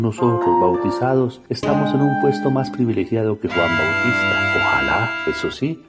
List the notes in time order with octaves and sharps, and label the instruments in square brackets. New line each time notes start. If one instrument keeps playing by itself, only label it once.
[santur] F3
A#5
D5
[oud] G#3 [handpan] D4 [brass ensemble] G5
[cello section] G2 [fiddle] E4 [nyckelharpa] F5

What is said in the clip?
nosotros bautizados estamos en un puesto más privilegiado que Juan Bautista. Ojalá, eso sí,